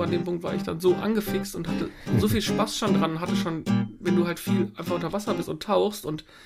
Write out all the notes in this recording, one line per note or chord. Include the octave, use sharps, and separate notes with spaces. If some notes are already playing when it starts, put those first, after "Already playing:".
C3 D#3 G3 C4 G4
C3 D#3 G3 C4 G4
C3 D#3 G3 C4 G4
C3 D#3 G3 C4 G4
D3 G3 C4 D#4 G#4
D3 G3 C4 D#4 G#4
D3 G3 C4 D#4 G#4
D3 G3 C4 D#4 G#4
A#2 G3 A#3
A#2 G3 A#3
A#2 G3 A#3
A#2 G3 A#3
F3 C4 F4 G#4
F3 C4 F4 G#4